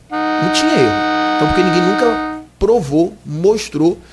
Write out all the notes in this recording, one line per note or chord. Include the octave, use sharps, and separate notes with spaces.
D#4 F#5